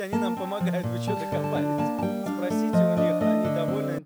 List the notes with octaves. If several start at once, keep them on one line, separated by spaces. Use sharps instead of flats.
A#3 A5
C4
F3
A#2
G3 A5
D3
A5
D4
A#3 A5
A5
G3 G5
D4 F5
A3
F3 D#5
D4 D#5
A3 D#5
D3
C4